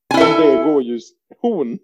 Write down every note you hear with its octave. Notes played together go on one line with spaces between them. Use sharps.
E4 A4 E5 G#5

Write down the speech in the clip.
om det är rådjurshorn